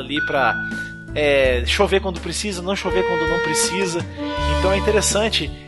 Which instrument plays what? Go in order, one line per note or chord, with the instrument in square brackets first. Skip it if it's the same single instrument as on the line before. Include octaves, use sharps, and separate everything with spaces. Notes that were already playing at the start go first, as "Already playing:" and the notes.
[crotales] F#6
[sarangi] A#4
[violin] D4 B4